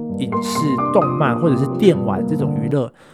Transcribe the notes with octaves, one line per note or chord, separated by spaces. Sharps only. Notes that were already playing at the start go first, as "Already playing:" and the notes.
Already playing: D#3 A#3
G2
A#3 C6
C3 C6
D4 D6
F3 D#6
A#3
C3
F3
G2
A#3
D3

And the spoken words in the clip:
影视、动漫或者是电玩这种娱乐